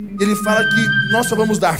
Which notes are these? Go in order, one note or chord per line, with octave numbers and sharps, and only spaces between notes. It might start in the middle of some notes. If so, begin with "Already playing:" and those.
Already playing: G#3
G3
D#6
G#3
G3 G6
D3
C#3
C3
B2
F3